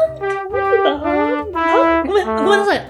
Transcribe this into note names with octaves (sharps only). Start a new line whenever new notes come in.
G4
G4
D4
E4
A3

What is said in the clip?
どれだ？なんごめん、ごめんなさい。